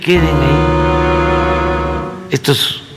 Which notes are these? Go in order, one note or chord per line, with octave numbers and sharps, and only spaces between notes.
C#2 D#3 F#3 A#3 B3 F4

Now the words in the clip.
queden ahí estos